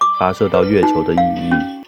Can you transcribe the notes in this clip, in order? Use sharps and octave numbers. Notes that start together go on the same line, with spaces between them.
D6
B4
D#4
F5
C#4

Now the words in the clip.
发射到月球的意义